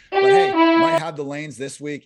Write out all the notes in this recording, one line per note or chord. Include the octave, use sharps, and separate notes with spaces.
G4
E4